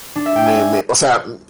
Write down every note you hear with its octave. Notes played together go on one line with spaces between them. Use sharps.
D4
E5
G5
G#5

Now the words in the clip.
me, o sea,